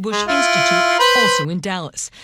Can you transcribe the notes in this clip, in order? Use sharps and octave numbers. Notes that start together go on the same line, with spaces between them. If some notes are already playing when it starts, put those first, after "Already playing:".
G#3
E4 F4
B4 C5 B5